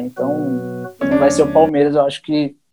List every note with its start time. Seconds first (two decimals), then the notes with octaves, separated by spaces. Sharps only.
0.17 B2 F#3 B3 F#4 B4
1.01 E2 D3 F#3 A3 C#4
1.11 D4
1.21 C#4